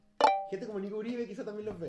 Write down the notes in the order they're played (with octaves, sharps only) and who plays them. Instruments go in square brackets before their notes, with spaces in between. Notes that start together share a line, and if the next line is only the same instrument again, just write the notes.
[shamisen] D5
A5
G5